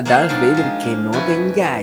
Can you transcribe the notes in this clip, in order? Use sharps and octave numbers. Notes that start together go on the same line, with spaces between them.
A#3 G#4 C5 C#5 F#5 A5
F#3 G3 D4 D#4 F4
F3 G#3
A#3
F2 B2 E4 F#4 B4 G#5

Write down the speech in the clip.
Darth Vader que no tenga